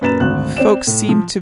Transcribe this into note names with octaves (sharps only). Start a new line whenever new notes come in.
F#2 A#2 B4 A#5 A6 E7
G#1 D2 F#6
C4 C5 D5 E7
A2
F3